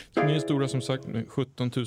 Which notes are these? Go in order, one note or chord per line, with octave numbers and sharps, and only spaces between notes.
E4 G#4 C5 D5 F5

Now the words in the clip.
Ni är stora som sagt, 17